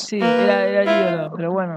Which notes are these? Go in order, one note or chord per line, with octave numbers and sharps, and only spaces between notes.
A#3 B4
E4 F4